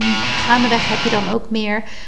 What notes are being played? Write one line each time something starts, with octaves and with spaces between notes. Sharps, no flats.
A2
G#2 B2
F2 C#3